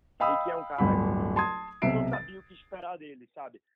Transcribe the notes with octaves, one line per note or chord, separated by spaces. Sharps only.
D#5 F5 G5 B5 D#6 E6
D1 G1 B5
A5 C6 D#6 G#6
B1 C3 E5 C7 D7
A6